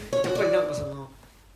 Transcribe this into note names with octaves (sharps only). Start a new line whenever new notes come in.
C#5
F#4
D5